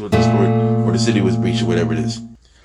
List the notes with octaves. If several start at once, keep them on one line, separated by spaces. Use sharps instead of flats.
A#2 A3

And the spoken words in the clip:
was destroyed or the city was breached or whatever it is.